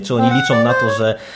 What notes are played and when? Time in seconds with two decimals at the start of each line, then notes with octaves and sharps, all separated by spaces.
0.18 C4
0.30 F#5
0.52 D5
0.68 C5
0.87 C#5